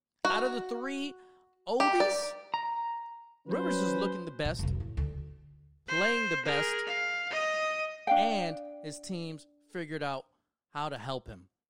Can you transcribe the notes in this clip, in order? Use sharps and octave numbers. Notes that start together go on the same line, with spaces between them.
F#4
G4
D5
A#5
F#3 C#4 B4 C5
B2
F1 B1
A2
D2
C5
G#4 A#4
F5
D#5 D#6
D4 F5 G5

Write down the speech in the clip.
out of the three oldies, Rivers is looking the best, playing the best, and his teams figured out how to help him.